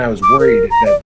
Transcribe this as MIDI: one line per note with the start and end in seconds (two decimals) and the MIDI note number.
0.23 0.36 86
0.40 0.65 70
0.71 0.83 82
0.86 0.95 74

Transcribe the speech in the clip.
I was worried that